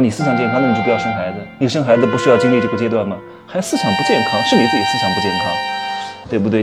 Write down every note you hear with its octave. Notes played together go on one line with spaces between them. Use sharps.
F3 F5 G5
F4 B4
G5 A#5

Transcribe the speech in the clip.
你思想健康，那你就不要生孩子。你生孩子不是要经历这个阶段吗？还思想不健康，是你自己思想不健康，对不对？